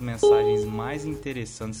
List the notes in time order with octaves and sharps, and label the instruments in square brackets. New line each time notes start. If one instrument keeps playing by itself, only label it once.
[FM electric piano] G#4